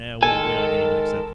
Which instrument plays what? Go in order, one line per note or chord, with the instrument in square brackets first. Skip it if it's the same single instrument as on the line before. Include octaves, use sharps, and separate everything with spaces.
[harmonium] D#3 G#3 A#4 [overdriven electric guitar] A4 [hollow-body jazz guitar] G#5